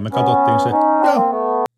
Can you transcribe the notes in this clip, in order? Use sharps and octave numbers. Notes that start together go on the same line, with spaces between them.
B3 C#4
C#4 D#4
C4 D4
A#3 C4
A3 B3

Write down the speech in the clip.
Me katsottiin se, ja